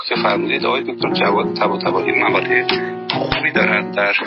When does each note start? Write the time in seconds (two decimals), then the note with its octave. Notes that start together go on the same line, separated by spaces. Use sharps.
0.16 A#2 F3
0.35 F3
0.58 A#2 F3
1.00 C3 D#3 F3
1.11 F#3
1.22 G#3
1.33 F#3
1.43 A#2 F3
1.64 F#3
1.86 C3 F3 F4
1.97 G#4
2.08 F#4
2.18 D#4
2.28 C3 F3 F#4
2.50 F#4
2.71 A#2 F3 F#4
3.13 C3 D#3
3.55 A#2 F3 F#3